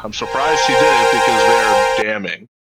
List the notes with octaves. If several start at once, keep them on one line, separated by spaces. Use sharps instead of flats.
A#4 C5 G5 G#5 A#5